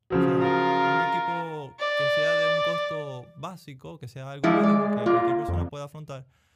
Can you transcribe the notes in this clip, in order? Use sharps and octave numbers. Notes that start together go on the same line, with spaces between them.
C#3 F3 F#3
F4 A#4
D5
F3 G3 G#3 E4
D5
A#3 F4
F2